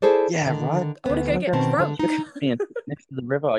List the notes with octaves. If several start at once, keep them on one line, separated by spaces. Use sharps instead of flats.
E4 G#4 A4 C5 D5
D3 D#3
D2 B3
B2 D#3 C4 C#4 A5
D3
D#4